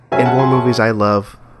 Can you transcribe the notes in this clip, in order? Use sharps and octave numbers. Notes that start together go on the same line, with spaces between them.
C#3 F#3 C#4 E5 G#5
F#5 A5
G#5 C6
A5 C#6